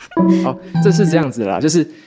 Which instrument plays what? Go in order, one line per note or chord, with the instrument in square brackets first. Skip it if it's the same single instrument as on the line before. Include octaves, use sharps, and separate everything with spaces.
[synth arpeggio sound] F#3 E4
[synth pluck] E3 G5
D#4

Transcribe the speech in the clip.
哦，这是这样子啦，就是